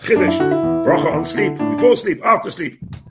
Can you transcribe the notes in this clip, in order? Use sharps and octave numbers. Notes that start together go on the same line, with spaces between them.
F#2 D4
E4
D3 F#4
E4
E2
D3
E2
D3
A2 D4
D4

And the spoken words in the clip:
Chiddush. Bracha on sleep, before sleep, after sleep.